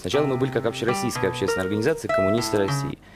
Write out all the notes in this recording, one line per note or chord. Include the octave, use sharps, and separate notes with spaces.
C3
G3
B2
A#4
E5
A2
C#3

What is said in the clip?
Сначала мы были как общероссийская общественная организация «Коммунисты России».